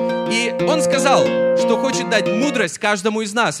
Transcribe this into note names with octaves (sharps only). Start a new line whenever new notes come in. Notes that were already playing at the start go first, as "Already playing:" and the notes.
Already playing: F3 A#3
G5
F3
F3
C#4 C5
C#5
A#3 C5
A#3 C#5
F3 F5
F3 D#5
C#5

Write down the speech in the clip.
И он сказал, что хочет дать мудрость каждому из нас.